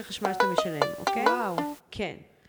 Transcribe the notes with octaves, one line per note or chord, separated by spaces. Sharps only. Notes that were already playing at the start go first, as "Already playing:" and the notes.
F#3
B4
D#5
D5
G4
B4
D4